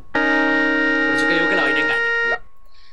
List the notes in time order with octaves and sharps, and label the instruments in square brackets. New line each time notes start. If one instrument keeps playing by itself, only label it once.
[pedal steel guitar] C#4 D#4 [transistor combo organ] A#4